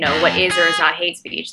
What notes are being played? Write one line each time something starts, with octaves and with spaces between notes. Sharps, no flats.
F2
G#4